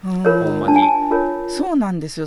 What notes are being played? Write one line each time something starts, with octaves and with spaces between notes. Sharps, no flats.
F4 A#4 C#5
D4 A5
G#5
A5
F4 A#4 C#5